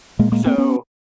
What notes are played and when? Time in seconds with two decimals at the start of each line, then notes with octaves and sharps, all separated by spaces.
0.19 A#2 G#3 A#3
0.32 G#3 A#3
0.45 A#3 C4
0.58 B3 C#4